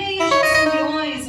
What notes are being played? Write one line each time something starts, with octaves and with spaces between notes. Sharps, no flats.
E4
C#5
D#5
D#5
D#4